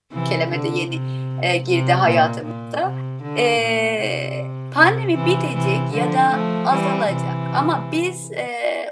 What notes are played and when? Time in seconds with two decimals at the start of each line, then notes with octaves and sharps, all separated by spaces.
0.12 C3 E3
0.51 D3
0.89 C3
1.67 C3
2.06 A#2
2.45 A#2
2.83 C3
3.22 D3
3.60 A#2
4.00 C3
4.77 C3
5.16 C3 E3
5.54 C3 E3
5.93 D3 F3
6.32 F3 A3
6.70 E3 G3
7.09 C3 E3